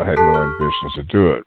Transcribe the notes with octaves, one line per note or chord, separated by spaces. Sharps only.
G4 A4 A5 F#6 B6
C#6 F6
C6